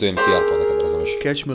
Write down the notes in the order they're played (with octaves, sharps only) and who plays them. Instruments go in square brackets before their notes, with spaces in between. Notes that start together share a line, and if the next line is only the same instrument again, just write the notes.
[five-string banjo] C4 G4 C5 [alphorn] G#4 [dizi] A#4